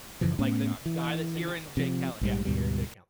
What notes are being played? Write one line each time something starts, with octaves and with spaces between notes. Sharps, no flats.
F#2 C#3 E3 F3
A2 A3 B3 C#4
E3
C3 F3
A#1 G#2 G3
D2 G#2 B2 G3